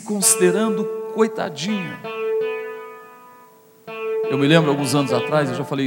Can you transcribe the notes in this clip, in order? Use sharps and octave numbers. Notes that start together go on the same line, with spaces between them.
A3
B3
A3
B3
A3
A3
F3
G3
A3
C4
B3
E3
F3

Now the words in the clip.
considerando coitadinha. Eu me lembro alguns anos atrás, eu já falei